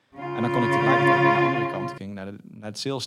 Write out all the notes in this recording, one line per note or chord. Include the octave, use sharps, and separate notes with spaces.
C#3 F4